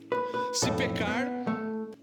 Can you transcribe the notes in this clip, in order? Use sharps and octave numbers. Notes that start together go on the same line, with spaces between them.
B4
B4
B1 F2 A2 A4
B3
A3